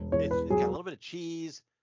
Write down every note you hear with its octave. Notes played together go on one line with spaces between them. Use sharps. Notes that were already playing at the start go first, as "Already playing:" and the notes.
Already playing: E1
E2 C#5
B4
F#3 G#4